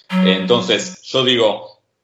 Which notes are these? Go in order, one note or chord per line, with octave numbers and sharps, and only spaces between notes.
F#3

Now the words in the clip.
Entonces, yo digo,